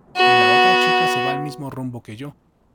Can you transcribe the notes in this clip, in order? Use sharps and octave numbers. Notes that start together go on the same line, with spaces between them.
B3 F#4